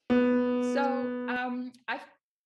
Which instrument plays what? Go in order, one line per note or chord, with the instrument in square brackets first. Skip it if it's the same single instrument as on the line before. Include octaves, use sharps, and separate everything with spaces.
[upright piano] B3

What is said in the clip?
So um, I've